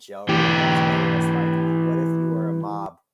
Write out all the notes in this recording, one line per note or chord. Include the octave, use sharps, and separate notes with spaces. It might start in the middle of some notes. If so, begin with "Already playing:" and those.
E3 G4